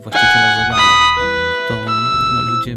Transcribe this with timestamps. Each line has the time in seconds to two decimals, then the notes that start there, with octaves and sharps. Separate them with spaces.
0.13 F#5 G#5
0.73 B5 D#6
1.18 B4
1.88 E6